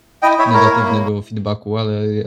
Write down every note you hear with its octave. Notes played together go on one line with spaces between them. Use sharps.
E4 D#5 G5
E4 C#5 E5
E4 A#4 C#5
A#3
E4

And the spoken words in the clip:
negatywnego feedbacku, ale